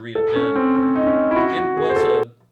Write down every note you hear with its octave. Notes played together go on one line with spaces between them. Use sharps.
A4
C#4
C4
C4
D#4
C#4
E4
F#4
F#4
G#4
C5
A4